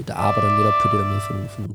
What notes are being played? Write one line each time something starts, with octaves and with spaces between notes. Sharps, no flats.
D5 E5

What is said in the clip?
der arbejder netop på det der med for nogle, for nogle